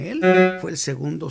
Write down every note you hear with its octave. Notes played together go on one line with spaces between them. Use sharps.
F#3
F#3